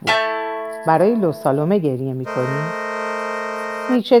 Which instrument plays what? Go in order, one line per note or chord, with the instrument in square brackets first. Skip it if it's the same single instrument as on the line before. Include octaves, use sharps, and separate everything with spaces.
[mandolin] A3 E4 A5 G6
[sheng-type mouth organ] A3 A#4 C5 D#5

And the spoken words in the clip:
بود. برای لوسالومه گریه می‌کنی؟ نیچه